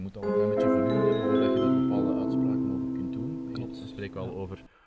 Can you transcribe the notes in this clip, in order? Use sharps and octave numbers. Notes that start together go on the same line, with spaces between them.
G#3 C5
C4 E4
G#3 A4
G#4
C4 E4
F#4
C3 E4
E3 A3 D#4
C3